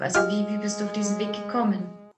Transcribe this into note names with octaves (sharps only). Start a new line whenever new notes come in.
G#3 F4 G4 G#4 D#5 F6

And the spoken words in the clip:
Also wie, wie bist du auf diesen Weg gekommen?